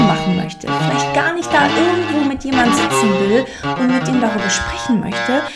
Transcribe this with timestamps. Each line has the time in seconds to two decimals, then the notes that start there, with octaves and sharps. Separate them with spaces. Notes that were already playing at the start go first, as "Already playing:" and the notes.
Already playing: D#3
0.67 C#3
0.79 D#3
0.90 C#3
1.42 A#2
1.51 G#2
1.59 F#2
1.68 G#2
2.52 G#2
2.65 F#2
2.77 G#2
2.90 C3
3.63 C#3
3.76 F3
3.89 F3
4.01 D#3
4.13 F#2
4.25 A#2
4.38 A#2
5.12 A#2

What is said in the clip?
machen möchte, vielleicht gar nicht da irgendwo mit jemand sitzen will und mit dem darüber sprechen möchte.